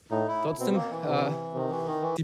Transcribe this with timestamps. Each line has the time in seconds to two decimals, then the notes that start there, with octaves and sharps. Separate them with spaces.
0.11 A2 D#4
0.28 E4
0.59 B2 C4
0.74 A#3
0.91 E3
1.07 C3
1.54 C3 D#3
1.70 E3
1.86 D#3
2.02 E3